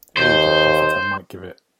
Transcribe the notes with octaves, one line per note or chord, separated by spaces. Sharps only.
D#2 C5